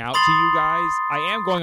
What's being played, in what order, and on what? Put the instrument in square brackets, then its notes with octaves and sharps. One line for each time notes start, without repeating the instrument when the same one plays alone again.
[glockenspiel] B5 C6 D#6 A6 C7 G7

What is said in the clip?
out to you guys, I am going